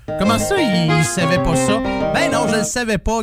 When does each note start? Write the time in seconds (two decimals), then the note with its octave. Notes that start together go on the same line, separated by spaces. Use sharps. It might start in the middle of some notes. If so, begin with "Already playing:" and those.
0.08 D#3
0.24 G#2 C5
0.40 D#3
0.56 D#3 A#4
0.72 A#3
0.88 F4 G#4
1.05 F4
1.20 C3 C#5
1.36 C3
1.52 C4 C5
1.68 C4
1.84 G3 A#4
2.00 D#3
2.16 C#4 C5
2.32 D#3
2.48 A#3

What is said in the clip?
Comment ça, il, savait pas ça? Ben non, je le savais pas.